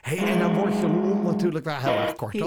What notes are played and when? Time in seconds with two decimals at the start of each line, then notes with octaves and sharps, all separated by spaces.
0.18 F#3 G#3 E4
1.86 E4 F4 A#4 D#5